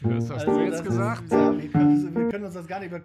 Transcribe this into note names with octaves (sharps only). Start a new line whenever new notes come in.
A#2
A#3 D4 G4
A#2
A#3 D4 G4
D3
A#3